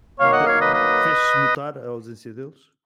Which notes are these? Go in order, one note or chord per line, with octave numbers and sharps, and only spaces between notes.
D#3 F#3 A#3 C#5 F5
D#5 F#5
C#5 F5
B4 D#5
B4 D#5